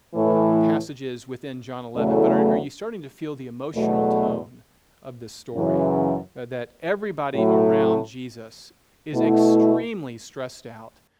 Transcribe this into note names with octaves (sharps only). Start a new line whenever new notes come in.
A2 E3 A3
E2 C#3 F#3 A3 E4
E2 B2 F#3 A3
F#2 C#3 E3
A2 F#3 A3
B2 A3 E4